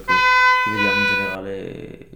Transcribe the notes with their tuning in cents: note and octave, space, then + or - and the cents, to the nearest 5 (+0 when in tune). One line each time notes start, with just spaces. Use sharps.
B4 +40
B4 +0